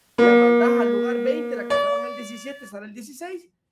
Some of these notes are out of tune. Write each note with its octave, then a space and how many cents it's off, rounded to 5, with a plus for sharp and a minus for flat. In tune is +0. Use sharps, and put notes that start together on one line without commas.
A#3 +35
D5 -45